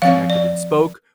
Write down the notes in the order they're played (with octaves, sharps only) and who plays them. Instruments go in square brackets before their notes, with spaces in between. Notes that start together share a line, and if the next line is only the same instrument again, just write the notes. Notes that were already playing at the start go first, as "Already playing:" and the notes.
[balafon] F3 C4 F5
D5